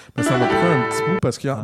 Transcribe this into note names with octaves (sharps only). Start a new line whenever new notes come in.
D4
E4
F#4
G4
A2 G3 A4
A4